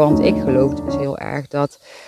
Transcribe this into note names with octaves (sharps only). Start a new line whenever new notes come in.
D4
E1 D2 D3 F3 A3 C#4 D#4
D4
D3 C#4